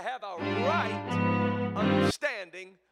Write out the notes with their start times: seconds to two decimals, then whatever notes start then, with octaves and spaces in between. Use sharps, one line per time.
0.37 G#2 G3 D4 F4
1.07 G#2 F3 B3
1.76 G2 D#3 G3 C4 F4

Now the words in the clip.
have a right understanding